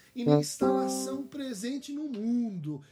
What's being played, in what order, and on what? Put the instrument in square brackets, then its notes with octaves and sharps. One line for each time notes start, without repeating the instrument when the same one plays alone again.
[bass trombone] D3
[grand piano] G3 C4 G4 C5